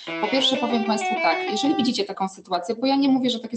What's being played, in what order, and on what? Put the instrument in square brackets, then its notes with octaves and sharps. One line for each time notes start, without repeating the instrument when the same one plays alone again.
[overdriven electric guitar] E3
F#3
C4
D4
G4
G4
F#4
E4
F#4
G4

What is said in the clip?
po pierwsze powiem Państwu tak, jeżeli widzicie taką sytuację, bo ja nie mówię, że takie